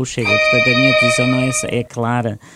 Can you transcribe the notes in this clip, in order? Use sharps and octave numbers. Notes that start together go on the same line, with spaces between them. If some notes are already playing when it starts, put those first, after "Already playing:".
D#5 D#6 D7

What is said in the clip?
o Chega, portanto a minha posição não é, é clara